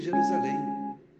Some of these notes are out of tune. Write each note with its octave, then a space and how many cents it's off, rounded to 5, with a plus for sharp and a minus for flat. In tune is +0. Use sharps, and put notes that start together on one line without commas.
G#3 +5 C#4 +0 G#5 +0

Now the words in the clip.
Jerusalém,